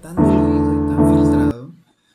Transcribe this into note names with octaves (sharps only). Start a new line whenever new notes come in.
E2 D3 A3
E2 D3 A3